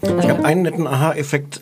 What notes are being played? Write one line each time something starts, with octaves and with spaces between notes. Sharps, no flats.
G3
F3
D4
D#4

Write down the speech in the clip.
Ich Leider. habe einen netten Aha-Effekt.